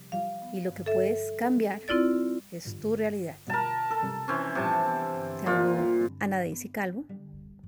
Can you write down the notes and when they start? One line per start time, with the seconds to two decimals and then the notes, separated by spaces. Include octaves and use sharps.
0.12 F5
0.86 A4 E5
1.88 C4 E4 F4 D5 A6
3.50 A#4 A5
3.91 A4
4.28 E3 C4 C#4
4.55 C3 A5
5.46 A#2 F4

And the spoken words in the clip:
Y lo que puedes cambiar es tu realidad. Te habló Ana Daisy Calvo